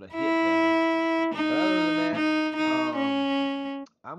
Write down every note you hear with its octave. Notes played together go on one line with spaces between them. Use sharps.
E4
D#4
D#4
D#4
C#4